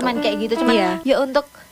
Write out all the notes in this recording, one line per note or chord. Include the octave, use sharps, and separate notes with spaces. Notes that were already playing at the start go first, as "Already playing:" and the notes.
D4
E4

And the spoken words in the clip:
cuman kayak gitu, cuman Iya. ya untuk